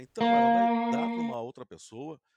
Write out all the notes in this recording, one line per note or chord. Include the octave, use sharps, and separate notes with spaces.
A#3